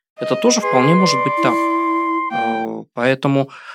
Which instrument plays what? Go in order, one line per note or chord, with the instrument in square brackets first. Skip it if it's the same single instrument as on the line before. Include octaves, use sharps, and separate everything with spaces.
[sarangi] D#5
[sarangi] G#4 [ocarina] B4 [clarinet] C6
[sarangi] D5
[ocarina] E4
[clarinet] A#3 [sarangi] G5